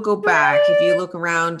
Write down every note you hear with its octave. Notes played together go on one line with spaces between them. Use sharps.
G#4
E5
G5
D5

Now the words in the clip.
go back. If you look around